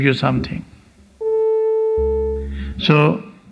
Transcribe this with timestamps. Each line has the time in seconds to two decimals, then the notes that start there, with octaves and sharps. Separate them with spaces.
1.22 A4
1.97 C#2